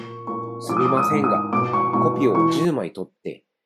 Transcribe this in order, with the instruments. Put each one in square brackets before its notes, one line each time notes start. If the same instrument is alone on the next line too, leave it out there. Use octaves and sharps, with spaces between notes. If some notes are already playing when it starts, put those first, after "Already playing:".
Already playing: [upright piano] A#2 C#6
A#2 C#6
F3 D6
D#6
D6
D#6
G#2
D#6
B2 D6
C#6
B2 C#6
E3 C#6